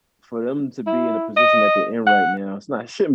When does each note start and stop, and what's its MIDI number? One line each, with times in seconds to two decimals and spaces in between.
0.87 1.29 64
1.37 1.88 75
2.07 2.33 78